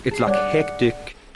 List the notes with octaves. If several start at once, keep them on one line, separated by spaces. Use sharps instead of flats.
G#4 A5 C7
G3 C#5 D5 F#5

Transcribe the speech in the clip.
It's like hectic